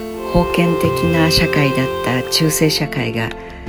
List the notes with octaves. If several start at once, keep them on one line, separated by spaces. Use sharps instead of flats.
G4 C5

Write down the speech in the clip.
封建的な社会だった中世社会が